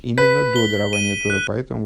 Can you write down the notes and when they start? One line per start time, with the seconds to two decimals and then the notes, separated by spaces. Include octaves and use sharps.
0.18 B4 B6
0.56 G7
0.93 D#7
1.30 F#6